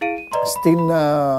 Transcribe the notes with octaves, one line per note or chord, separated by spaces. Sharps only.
E4 G#4 F5 D7 D#7
D#7
B4 D5 D#5 A#5 C6
B5
B5